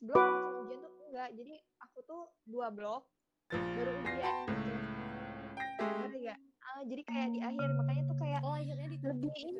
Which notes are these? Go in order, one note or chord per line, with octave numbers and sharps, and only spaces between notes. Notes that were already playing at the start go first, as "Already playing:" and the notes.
F#4 B4 D6
A#1 F3 A6
E2 F4 A#6 C7
F#4 G5 A5 B5 C6
C#2 A2 A3
G5 A#6
G#3 A3 G4 G#4 E5
A#3
C#3